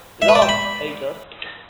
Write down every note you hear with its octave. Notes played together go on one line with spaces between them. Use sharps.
E5
B4
D5
G5
B5